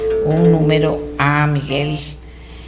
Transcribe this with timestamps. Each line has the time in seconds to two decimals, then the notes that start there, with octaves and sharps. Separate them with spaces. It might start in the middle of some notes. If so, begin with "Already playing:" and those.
Already playing: A2 F3
0.10 C3
0.30 D3
0.37 C3
0.44 D3
1.69 F3